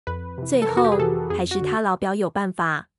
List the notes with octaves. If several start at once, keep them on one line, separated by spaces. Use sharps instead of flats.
F2 B4
C3 E3
A4
F2 A#4
F#4
G4
G#4
C3 E3 A4
F2 G#4
F#4
D3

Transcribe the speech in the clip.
最后还是他老表有办法。